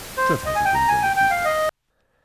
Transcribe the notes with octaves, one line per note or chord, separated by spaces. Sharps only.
C5
D#5
G#5
G5
A#5
G#5
G5
G5
F5
D#5